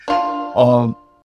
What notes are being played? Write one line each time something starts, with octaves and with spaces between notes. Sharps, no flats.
D4 F4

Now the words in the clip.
Og